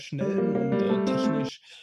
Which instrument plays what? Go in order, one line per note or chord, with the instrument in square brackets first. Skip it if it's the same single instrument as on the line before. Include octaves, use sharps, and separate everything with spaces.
[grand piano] G3
A#3
A#3
G3
A3
C4
A3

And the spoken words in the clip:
schnellen und äh, technisch